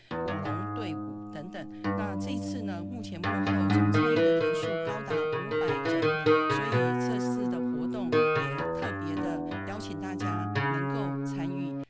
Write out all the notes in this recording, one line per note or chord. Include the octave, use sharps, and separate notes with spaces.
E2
G2
G#2
G2
G2
G2
G#2
D#3
E3
D#3
E3
C#3
D#3
C#3
D#3
C#3
E3
D#3
D#3
C#3
B2
D#3
C#3
E2
G2
E2
G2
G#2
C#3